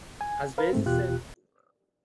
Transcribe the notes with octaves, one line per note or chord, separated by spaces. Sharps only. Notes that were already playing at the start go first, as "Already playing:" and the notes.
G#5
A#4 B4 F5
G#2 A3 C4
E2 B2 F4 G4 F#6